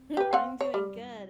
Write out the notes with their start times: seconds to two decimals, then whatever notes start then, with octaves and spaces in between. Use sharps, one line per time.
0.17 G4 B4
0.33 C4 F5 F#5
0.61 C#5
0.74 G3